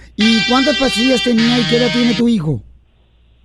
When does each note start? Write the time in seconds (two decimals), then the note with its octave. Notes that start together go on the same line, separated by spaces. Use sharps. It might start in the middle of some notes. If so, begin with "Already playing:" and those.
0.21 G4 G5
1.39 D#3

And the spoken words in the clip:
¿Y cuántas pastillas tenía y qué edad tiene tu hijo?